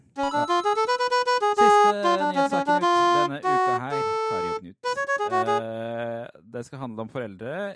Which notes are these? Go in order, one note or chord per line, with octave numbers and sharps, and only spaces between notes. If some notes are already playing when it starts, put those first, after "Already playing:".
C#4
D4
F4
G#4
A4
B4
B4
B4
B4
G#4
G#4
F4
D4
C#4
C#4
D4
F4
F#4
A4
B4
C#5
C#5
G#4
F#4
G#4